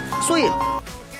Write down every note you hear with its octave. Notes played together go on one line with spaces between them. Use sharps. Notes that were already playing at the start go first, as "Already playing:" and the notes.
Already playing: C2 G#6
C6
C#4
A#5
C6